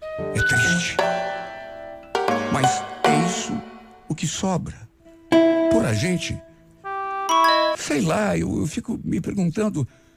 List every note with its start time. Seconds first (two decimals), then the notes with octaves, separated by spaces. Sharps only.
0.01 D#5
0.18 D3 G3
0.37 F#6
0.52 C3 F#5
0.64 F3 E4 C5
0.99 C#5 D5 E5 G5 A#5
2.15 G4 A#4 F#5
2.28 G#2 A#3 C#5
2.64 F#5
3.04 A3 A#3 F#4 F#5
5.32 E4
6.85 G4
7.29 E4 B5 C#6
7.44 D#5 G#6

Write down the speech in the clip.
É triste. Mas é isso o que sobra. Por a gente. Sei lá, eu, eu fico me perguntando: